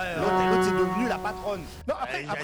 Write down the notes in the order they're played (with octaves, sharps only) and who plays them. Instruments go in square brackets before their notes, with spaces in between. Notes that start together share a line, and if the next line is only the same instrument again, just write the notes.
[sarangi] F#3